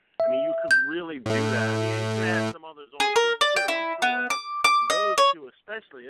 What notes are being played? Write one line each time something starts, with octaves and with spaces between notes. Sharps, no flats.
E5
G6
A2 A3
G#4
A#4
D5
G5
E4
B3
D6
D6
D#5
C#5